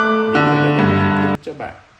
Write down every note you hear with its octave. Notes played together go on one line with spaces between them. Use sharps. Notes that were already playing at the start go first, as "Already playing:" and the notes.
Already playing: A3 D6 F#6
D3
G2